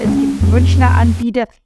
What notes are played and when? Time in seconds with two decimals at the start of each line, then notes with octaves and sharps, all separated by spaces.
0.05 G#3 A3 C#4
0.41 F2 A3